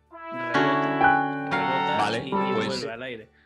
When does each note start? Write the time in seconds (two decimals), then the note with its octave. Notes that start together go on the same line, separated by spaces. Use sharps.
0.12 E4
0.54 D3 C#4 F#4
1.01 G5 G#5 F#6
1.51 F#3 A4 F5 F#5 A#5
2.32 G3 C4 A4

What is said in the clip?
Rebota. Rebota Vale, y, y pues- vuelve al aire.